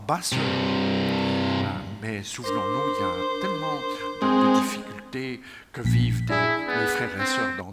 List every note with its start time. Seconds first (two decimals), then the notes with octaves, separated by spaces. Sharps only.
0.32 G2 C3
2.44 D4 A#4 C5 D6
4.22 G#3 C4
5.85 A#1 B6
6.30 D4 E4 G#4
6.68 B3
7.19 C4